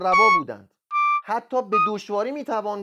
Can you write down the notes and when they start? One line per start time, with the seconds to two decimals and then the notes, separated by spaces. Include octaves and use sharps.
0.13 C#6
0.93 D6
1.73 D#6